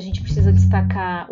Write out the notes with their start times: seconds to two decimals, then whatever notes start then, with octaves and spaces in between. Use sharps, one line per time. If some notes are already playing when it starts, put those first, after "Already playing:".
0.12 F#2
0.21 A2
0.30 D3
0.39 F#2